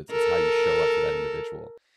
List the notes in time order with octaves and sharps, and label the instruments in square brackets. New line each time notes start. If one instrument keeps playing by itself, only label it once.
[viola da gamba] A4 A#4